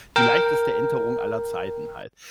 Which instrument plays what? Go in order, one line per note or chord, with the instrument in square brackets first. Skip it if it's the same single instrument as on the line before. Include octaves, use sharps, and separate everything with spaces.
[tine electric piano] A#4 G5